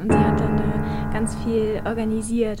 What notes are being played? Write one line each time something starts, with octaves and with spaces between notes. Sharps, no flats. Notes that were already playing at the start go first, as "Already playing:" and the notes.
F1 D#2 D3 G#3 G#5 E7